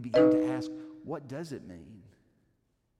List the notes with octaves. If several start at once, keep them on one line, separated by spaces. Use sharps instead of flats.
D#4 B4 D#5